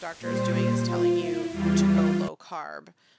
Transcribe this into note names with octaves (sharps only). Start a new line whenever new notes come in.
A#2 G3 C5
C5
F4
E4
E2 E3 G3 F4
F4